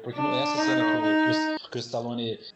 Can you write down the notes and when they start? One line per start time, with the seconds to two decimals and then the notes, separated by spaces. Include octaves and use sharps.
0.14 D4
0.57 D#4
1.02 D#4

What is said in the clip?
Porque essa ah, cena ah, que, o, que, o, que o Stallone